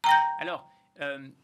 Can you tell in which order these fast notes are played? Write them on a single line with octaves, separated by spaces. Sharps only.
A#5 G5 A#6 G6